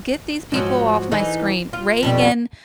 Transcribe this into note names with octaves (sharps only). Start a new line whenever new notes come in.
G#2 F3 F#3
E3 D#4 G#4
F4
F2 B2 G3